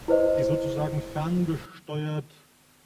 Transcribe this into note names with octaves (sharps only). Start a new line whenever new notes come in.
E4 B4 C5 D#5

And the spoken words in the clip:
die sozusagen ferngesteuert,